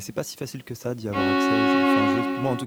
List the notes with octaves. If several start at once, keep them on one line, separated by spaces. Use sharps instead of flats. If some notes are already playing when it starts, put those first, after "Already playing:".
C#4 F#4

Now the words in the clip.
c'est pas si facile que ça d'y avoir accès. Enfin, je, moi, en tout